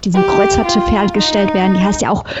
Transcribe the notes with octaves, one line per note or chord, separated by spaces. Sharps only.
G4
F4
D#4